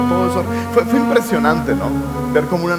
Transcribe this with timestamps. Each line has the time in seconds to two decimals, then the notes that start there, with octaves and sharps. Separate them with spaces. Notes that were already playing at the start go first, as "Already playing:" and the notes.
Already playing: F#2 C#3 B3
0.45 A#3
0.87 A#3
1.28 D2 C#3 A#3
1.70 C#4
2.11 B3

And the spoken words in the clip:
todo eso? Fue, fue impresionante, ¿no? ver cómo una